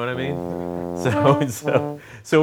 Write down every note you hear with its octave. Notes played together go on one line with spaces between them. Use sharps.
F2
D4
D3